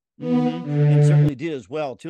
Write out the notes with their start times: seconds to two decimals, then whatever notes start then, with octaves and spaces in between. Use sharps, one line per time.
0.19 B3
0.62 D3